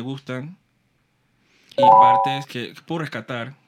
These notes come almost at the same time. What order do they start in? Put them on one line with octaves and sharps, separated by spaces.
C#5 A5 G5 B5